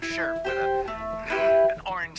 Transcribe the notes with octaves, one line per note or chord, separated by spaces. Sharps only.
E4
G4 C5 G5
A3
E4 G4 B4